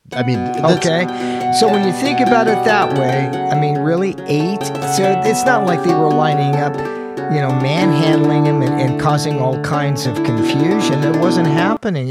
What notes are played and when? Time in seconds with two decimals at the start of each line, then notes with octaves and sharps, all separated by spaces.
0.12 B3 F#5
0.34 B2
0.55 B2
0.68 A5
0.77 G3 G5
0.99 B3
1.08 G5
1.20 B2
1.40 B2 F#5
1.63 G3
1.68 A5
1.74 G5
1.83 B3
2.05 B2 F#5
2.26 B2 G5
2.47 G3 F#5
2.68 A3 A5
2.82 G5
2.90 C#3
2.96 F#5
3.09 C#3 G5
3.33 F#3 F#5
3.54 A3
3.75 C#3
3.97 C#3
4.18 F#3
4.40 A3
4.61 C#3 G5
4.75 E5
4.82 C#3 F#5
4.97 F#5
5.03 F#3 E5
5.25 B3 E5
5.46 C#3 D5
5.67 C#3 G4
5.89 G3 F#4
6.11 B3
6.32 C#3
6.53 C#3 A4
6.74 G3 A4
6.85 G4
6.95 B3
7.17 C#3 F#4
7.39 C#3
7.49 D4
7.60 G3
7.77 D3 D4 E4
8.03 A3 E4
8.13 D4
8.24 D3
8.45 A3
8.66 D3
8.87 A3
9.09 D3
9.31 A3
9.53 D3
9.73 A3 C#4
9.95 D3
10.05 D4
10.16 A3 E4
10.28 D4
10.37 B2 E4
10.49 D4
10.59 A3 E4
10.71 D4
10.80 B2 E4
10.93 D4
11.02 A3 E4
11.14 D4
11.22 B2
11.45 A3
11.58 D4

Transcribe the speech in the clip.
I mean, Okay. So when you think about it that way, I mean, really, eight? So it's not like they were lining up, you know, manhandling him and, and causing all kinds of confusion. It wasn't happening.